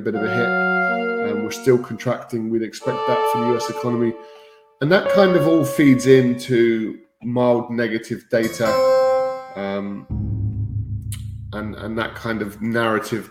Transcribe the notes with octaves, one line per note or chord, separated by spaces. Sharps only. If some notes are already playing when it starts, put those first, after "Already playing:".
F#3 F5
A#3
A4 D5
C#5
C#5
C4
D1 G1 C2 G#2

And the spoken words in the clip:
bit of a hit. Um, we're still contracting. We'd expect that for the US economy. And that kind of all feeds into mild negative data. Um, and and that kind of narrative